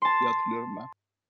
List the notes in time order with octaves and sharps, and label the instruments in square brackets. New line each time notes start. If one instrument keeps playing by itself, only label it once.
[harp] A5 C6